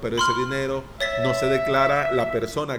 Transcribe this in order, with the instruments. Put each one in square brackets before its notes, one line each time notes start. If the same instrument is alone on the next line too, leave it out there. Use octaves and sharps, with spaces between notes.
[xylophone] B5 C6 F6
[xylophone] C#5 A6 B6 [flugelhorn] E5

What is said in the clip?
pero ese dinero no se declara, la persona